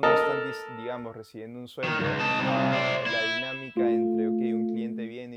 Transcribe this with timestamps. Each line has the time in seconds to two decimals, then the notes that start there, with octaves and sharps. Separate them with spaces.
0.03 A4 A#4 D#5
1.84 D#3
1.99 C#2 F#2
2.20 D#4 A5
2.39 C3 G3
2.73 C5 D5
3.06 E4
3.77 A3 F4